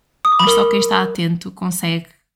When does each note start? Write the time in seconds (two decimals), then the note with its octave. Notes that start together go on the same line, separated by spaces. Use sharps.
0.25 D#6
0.32 D6
0.40 B5
0.47 A#4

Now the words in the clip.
mas só quem está atento consegue